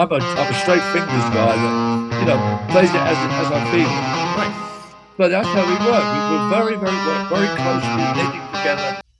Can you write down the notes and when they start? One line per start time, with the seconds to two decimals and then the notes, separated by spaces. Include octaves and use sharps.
0.21 F3
0.36 G3
0.53 G3
0.68 G3
1.09 C3
1.16 A#2
1.32 G#2
1.48 A#2
2.11 A#2
2.27 A#2
2.36 G#2
2.70 E3
2.82 F3
2.94 C#3
3.07 C3
3.30 C#3
3.54 A#2
3.65 A#2
3.78 C3
3.85 E3
3.89 C#3
4.02 C3
4.13 E3
4.25 F3
4.37 G#3
5.44 F3
5.57 G3
5.68 G#3
5.80 G#3
5.93 G#3
6.87 G3
7.35 E3
7.58 C3
7.83 A#2
7.98 C3
8.15 C#3
8.54 G3
8.78 G3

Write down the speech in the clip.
I'm a I'm a straight fingers guy that you know plays it as it, as I feel it. Right. But that's how we work. We, we're very very work very closely knitting together,